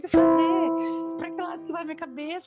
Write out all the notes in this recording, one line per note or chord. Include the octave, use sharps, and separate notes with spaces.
E4 C5